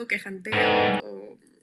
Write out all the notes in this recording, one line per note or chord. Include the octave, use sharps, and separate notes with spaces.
G#2 D3 B3 C4